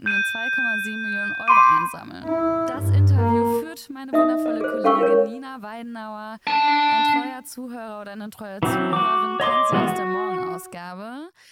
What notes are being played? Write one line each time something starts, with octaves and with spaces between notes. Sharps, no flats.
G6 D#7
B5 C6 D6 D#7
E4
G2
A#3
D#4 D#5 E5 D#6
D#5
G#4 C5
C#4 A4 F5 G5 C#6 E6
E4 A#4 C#5
D4 A5
E3 F#3 C4
F#4 D6
C#5 D#5 C6 D6
E3 G3 G#3 B3 F#4
F#4